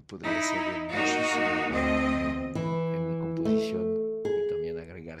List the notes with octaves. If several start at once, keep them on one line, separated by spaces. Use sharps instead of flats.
D#4 E4
A#3 D#4 F#4
D2 C4 D#5
E3
A3
G#4